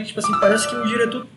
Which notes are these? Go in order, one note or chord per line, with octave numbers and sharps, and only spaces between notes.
D6
E6
D5
F#6